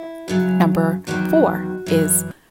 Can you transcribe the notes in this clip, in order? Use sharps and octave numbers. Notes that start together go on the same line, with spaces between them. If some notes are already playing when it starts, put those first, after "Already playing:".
Already playing: E4
F#2 C#3 F#3
E2 D#3 F#3 F#4
F#2 E3